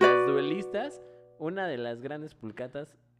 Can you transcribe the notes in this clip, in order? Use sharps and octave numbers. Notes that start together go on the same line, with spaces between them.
F#4 B4 D5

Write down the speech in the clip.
Las duelistas, una de las grandes pulcatas.